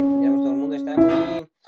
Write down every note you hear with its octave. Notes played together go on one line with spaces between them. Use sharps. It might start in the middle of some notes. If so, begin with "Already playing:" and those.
Already playing: C#4
E4